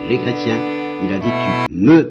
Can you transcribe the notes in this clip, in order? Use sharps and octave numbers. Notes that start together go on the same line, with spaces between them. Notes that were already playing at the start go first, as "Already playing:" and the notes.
Already playing: D3 B3 D4
B2 A3 E4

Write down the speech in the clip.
les chrétiens, il a dit tu me